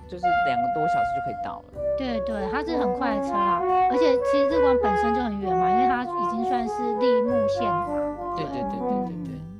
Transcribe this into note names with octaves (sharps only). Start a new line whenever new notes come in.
F5
F5
D5
C#5
A4
B3
C#4
F4
F#4
B4
C#5
B4
G#4
F#4
F4
F#4
G#4
B4
C#5
F4
D4
F4
C#4
B3